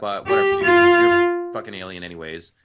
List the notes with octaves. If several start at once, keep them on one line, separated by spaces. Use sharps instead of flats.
G4
F4